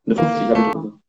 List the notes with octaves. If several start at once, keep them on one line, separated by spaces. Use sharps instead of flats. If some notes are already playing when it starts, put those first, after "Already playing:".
A#3
A3